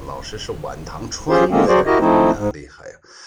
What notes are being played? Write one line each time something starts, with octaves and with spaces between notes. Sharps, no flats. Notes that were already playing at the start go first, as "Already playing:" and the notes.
C#4 F4 G4 G#4 C5
D3 G#3 A#3 C4 C#4
F#3 F#4 G#4 C5 D5
E4 F#4 G4 A#4 D#5
F3 A3 C4 D#4 E4
G#2